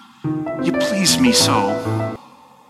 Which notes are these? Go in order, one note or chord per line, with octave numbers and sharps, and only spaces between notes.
D#3
E5
C4
D5
D5
E2
B4
A1
B4
E5
A2
E5